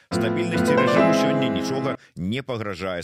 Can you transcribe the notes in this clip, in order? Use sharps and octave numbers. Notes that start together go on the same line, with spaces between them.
A2 F3 B3
A2 F3 B3
B4
C5
D5
E3 G#3 C4 E5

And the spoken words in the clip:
Стабільнасці рэжыму сёння нічога не пагражае.